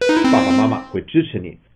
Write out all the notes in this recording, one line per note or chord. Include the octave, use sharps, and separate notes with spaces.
B4
D#4
E4
C4